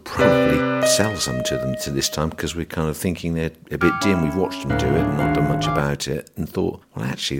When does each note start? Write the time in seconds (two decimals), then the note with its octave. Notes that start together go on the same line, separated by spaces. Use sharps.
0.19 C3 B4 D5
0.83 D#5
3.81 G5 D6 F6 G#6 C#7 D#7
4.00 C#4 E5 B5
4.69 D2 A2 D#4 B4 F5
4.97 F#3 D4 G#4
5.19 G#1 F#4 F5
5.63 F5 G#5 D6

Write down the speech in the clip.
probably sell some to them to this time because we're kind of thinking they're a bit dim. We've watched them do it and not done much about it and thought, well, actually,